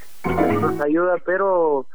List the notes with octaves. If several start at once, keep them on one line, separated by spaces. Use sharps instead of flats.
F1 C3 F3 F#4 C6 C#7
G#3 B3 D4 E4 D5 F5
G#2
E3 F#4